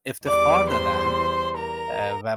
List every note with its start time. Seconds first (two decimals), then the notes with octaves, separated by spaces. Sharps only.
0.25 E2 E3 G3 D5 D6
0.69 C5 C6
1.57 A#4 A#5